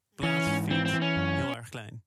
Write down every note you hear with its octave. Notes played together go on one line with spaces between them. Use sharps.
E3 C#4
G#2
E3 C4
C4
E3
C#4
F#2